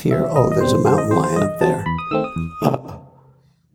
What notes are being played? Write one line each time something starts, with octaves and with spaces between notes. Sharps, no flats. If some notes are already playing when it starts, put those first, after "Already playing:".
B2 G3 C4 E5
B1 D#5
D#5
B2 G3 C4 C5
G2 C5
D#5
F#3 C4 C5
C5
G2 D#5
F#3 C4 A5
E2 B5
D#6
D#3 A3 C4 E6
D#6
E2
D#3 A3